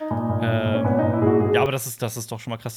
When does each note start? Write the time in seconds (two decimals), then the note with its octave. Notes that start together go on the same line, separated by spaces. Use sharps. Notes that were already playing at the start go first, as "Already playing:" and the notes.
Already playing: D#4
0.11 A#2
0.29 A#2
0.47 A#2
0.66 A#2
0.75 C#4
0.84 A#2 B3
0.99 A#2 D#4
1.13 E4
1.22 A#2 F#4 G#4
1.40 A#2 G#4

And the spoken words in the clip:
Ähm, ja, aber das ist, das ist doch schon mal krass.